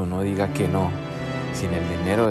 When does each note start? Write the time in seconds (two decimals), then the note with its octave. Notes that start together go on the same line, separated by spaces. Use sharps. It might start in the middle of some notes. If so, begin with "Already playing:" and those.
Already playing: F#2 D3
0.28 D5
0.64 E2 C3 E3 E5
1.00 F#4
1.36 F#2 E3 D5